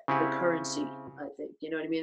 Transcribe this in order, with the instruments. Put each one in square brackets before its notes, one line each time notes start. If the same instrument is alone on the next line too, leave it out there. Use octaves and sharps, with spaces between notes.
[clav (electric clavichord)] C#3 C4 E4 G4 F#5 G#5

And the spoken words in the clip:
the currency i think you know what i mean?